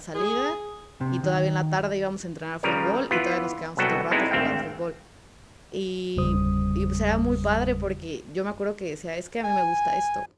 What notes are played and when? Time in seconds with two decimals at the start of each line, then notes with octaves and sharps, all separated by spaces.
0.15 G#4
1.01 C3
1.23 D#3
2.63 C#3 F3 G3 A#4 B4
3.11 E3 B3 F4 B4
3.77 C2 F#3 B3 F#4 A4 G5
4.11 G#3 B3 C4 D#4 E4 A4
4.31 G#1 D2 C4 E5 F5 G5
6.16 G1 E2 C#3 G3 C5 D#6
9.44 G#5